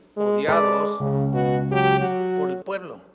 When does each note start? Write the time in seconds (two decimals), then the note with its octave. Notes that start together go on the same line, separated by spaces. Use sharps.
0.17 G#3
0.48 G#3 A4 B4 D5
1.00 C#2 C#3
1.33 B2 F#4
1.71 F#3 G4
2.01 F#3 F#4